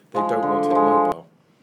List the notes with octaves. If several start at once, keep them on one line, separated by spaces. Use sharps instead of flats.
F3 G#3
D3
F3 G#3